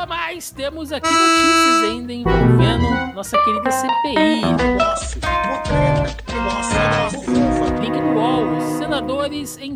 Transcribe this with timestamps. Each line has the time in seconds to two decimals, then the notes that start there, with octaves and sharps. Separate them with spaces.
1.04 E4
2.25 G#1 E3 F#4 G4 A#4 B5
2.40 B2 A3
2.58 B1 C3 E4 B5 G6
2.78 E2 B5 C7
2.90 C4 F#5
3.34 D5
3.66 C4
3.89 A#5
4.16 D#4
4.43 E2
4.59 B3
4.80 E5
5.23 D#4 F4
5.70 E1 D3 D4
6.27 A#3 C5
6.71 A2 D3 G#3 C4 D#5
7.27 B2 D#3 B3 D#4 C5 F5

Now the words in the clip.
mas temos aqui notícias ainda envolvendo nossa querida CPI. negócio, mutreta, negócio, negócio, bufunfa. Link do UOL. Os senadores em